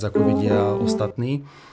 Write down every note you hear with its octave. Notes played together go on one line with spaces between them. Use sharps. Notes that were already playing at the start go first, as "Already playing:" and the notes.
G#3 C#4
C4
C#4
B3
G3 A#3
A#3
A3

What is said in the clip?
ako vedia ostatní.